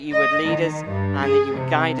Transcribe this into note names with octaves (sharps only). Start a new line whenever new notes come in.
D#5
D#3
G2
G#4
C3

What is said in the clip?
you would lead us and that you would guide